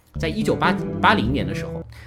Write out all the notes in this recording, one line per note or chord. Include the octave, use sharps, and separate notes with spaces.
D2
D3
G3
E3
G2
G2
C#2
E3